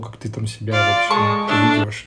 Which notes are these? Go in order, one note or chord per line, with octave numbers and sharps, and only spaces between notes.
F4 D5 C6 F6
G#3 G#4 A5 C#6 D#6
A3 D4 E6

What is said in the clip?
как ты там себя, в общем, поведешь.